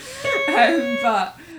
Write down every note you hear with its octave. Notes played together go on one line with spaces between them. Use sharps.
C#5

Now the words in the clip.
um, but